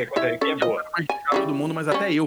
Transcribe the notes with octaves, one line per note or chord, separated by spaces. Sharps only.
E4 C#5 E5
C#4 A4
D#5
G#5
C#3 E3 G3
G3 C#4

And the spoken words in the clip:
aí, conta aí, que é é o boa. cara mais chato do mundo, mas até eu